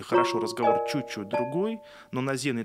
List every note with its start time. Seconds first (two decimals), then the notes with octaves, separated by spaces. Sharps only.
0.12 F4 F#4 C#5 A#5 C#6
0.63 A#4 D5 D#5 G#5
1.33 D5 A5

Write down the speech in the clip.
хорошо разговор чуть-чуть другой, но наземные